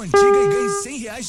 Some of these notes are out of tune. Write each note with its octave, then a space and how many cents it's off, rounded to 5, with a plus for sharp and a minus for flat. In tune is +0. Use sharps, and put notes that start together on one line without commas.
G4 +40